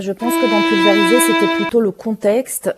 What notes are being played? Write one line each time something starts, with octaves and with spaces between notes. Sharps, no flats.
E4